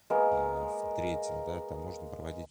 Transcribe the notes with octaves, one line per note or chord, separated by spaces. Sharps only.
G#3 A#3 B3 A#4